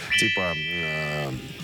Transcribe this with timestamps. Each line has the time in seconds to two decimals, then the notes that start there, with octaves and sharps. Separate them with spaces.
0.10 A6 B6 D7 E7 F#7 G7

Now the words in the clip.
Типа, э,